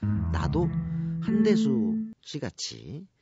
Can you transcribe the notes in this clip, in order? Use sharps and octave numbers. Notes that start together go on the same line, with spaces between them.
G#2
E2
C#2
E3
A3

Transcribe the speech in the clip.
나도 한대수 씨 같이